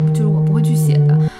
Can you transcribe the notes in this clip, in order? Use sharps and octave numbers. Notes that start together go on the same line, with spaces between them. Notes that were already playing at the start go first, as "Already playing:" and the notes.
Already playing: D#3
D3
D#3